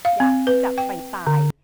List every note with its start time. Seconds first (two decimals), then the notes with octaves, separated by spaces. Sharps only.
0.05 F5
0.20 C4
0.47 B4
0.78 G5
1.27 D3